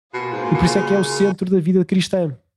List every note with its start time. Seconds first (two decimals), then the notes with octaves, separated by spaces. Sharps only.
0.14 B2 A#3 F4 G#4
0.33 G#2
0.44 A#2
0.55 B2
0.66 C#3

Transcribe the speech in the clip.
E por isso é que é o centro da vida cristã,